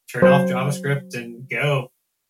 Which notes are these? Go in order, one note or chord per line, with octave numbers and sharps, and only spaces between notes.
F#3 C5